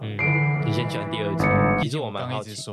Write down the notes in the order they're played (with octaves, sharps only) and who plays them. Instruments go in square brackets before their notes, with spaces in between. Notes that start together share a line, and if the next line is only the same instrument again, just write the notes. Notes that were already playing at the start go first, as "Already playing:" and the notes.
[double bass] D3 E3 [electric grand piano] C7 D7
[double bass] E3
[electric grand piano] G1 C#7 [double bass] G#2